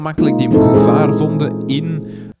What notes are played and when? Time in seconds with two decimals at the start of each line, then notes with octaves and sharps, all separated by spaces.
0.18 G#3 A#3 D#4 F4
0.51 E3 G#3 C4 D#4 E4 A4
0.74 A#2 E3 G#3 C#4 G#4 C5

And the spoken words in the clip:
makkelijk die boulevard vonden in,